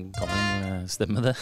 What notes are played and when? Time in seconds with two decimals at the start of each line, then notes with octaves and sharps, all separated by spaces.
0.14 F5
0.22 D#5
0.27 F4 F5
0.38 D#5
0.63 F5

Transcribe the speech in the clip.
kan vel eh, stemme, det.